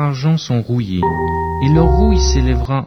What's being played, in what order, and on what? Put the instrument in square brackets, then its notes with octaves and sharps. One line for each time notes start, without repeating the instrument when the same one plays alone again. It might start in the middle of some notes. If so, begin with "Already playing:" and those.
[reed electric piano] E2 G4 A#5
[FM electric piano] C2 F#4 F5